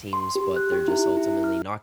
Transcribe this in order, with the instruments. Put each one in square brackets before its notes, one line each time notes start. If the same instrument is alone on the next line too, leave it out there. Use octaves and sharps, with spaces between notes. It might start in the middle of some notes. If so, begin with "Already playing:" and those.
[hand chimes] C6
G4
F#6
G4
E4
E4
F6